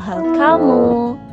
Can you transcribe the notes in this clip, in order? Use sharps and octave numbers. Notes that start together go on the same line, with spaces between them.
E4
F2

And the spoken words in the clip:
health kamu.